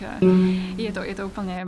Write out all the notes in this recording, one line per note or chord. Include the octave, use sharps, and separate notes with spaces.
F#3